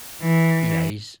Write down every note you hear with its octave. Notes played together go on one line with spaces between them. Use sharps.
E3